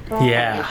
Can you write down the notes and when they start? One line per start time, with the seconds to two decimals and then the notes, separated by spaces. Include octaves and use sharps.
0.11 A3